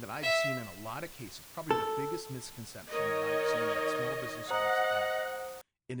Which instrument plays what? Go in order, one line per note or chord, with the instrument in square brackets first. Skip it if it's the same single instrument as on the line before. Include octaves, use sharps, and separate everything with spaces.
[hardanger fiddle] E5
[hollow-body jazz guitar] A4
[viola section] D#3 C#5 D#5 [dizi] A#4
[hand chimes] C5 A#5 D#6 [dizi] D#5 [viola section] F#5